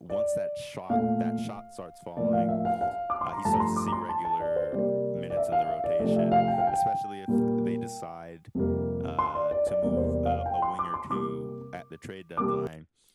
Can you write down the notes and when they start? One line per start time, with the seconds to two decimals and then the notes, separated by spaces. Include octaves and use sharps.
0.10 D5
0.90 A#2 A3 F5
2.17 A2 F3 A#3 D5
2.33 F5
2.49 E5
2.65 F5
2.81 F5
3.10 D6
3.21 C6
3.33 A#5
3.45 G2 F3 A3 A5
3.53 A#5
3.60 C6
3.76 D6
3.88 A#5
3.92 C6
4.09 A5
4.25 A5
4.40 D5
4.56 C5
4.72 C3 G3 A#3 D5
5.30 D5
5.37 E5
5.52 F5
5.68 E5
5.84 D5
6.00 C3 F3 A3 D5
6.16 E5
6.32 F5
6.48 G5
6.58 F5
6.67 G5
7.28 A#2 G3 A#3
8.55 F2 C3 G3 A#3
9.19 C6
9.35 D5
9.51 D5
9.67 D5
9.82 E2 C3 G3 A#3 D5
9.97 C5
10.04 D5
10.25 F5
10.46 G5
10.62 C6
10.79 D6
10.94 C6
11.10 C3 G3 A#3 D6
12.37 C3 G3 A#3 D6